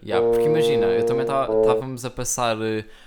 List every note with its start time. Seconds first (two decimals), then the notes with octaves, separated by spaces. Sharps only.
0.12 A#2
1.48 A2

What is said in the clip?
Yeah, porque imagina, eu também estávamos a passar eh,